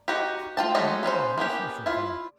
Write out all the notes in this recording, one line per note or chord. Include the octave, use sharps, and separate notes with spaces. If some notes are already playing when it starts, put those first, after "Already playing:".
D#4 F#4 G4
F4 G5 A5
G#3 A3 C#4 D#4 F#4
B3 C#4 F4 C5
A#3 B3 C#4 G4
E4 F4